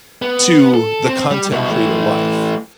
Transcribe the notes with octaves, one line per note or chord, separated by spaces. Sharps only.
B3
A4
C4
G3
C2 B2
E3 A3